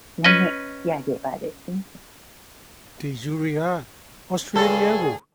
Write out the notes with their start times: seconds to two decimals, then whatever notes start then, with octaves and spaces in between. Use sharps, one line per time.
0.24 C#4 B4 D#5
4.56 C#2 G2 G#4 A4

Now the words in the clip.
နည်းနည်းရခဲ့ပါတယ်ရှင်ဒီယူရီကဩစတြေးလျကို